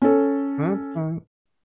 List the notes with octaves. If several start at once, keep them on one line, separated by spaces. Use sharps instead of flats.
C#4 A4